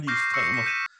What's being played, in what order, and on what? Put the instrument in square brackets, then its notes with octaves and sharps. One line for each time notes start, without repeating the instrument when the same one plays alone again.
[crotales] C#6 D6 F6 G6 A#6 C7
C#6 E6 A#6 C7 C#7
B6 E7
G6 B6 C7 D#7 E7